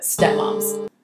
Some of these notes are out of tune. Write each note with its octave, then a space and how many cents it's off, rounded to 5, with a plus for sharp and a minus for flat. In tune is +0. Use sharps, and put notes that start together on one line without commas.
D3 +0 G#3 -40 D5 +0